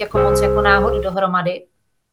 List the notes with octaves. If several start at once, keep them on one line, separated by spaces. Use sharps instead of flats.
C2 G#4 C5 E6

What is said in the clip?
jako moc jako náhod dohromady.